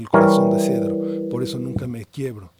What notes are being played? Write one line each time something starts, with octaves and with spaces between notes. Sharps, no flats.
E3 G3 A#4 C#5